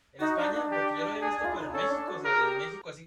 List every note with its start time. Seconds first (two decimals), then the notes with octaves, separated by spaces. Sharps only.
0.20 D#4 F#4
0.38 D4
0.54 D4
0.71 G4
1.22 G#4
1.45 F4
1.52 E4
1.59 D#4
1.66 D4
1.73 C#4 A4
1.90 D4
2.08 F#4
2.24 G#4 A#4
2.41 G4